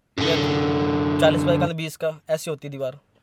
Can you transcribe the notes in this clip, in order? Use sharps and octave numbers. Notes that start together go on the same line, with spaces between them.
F#2 D3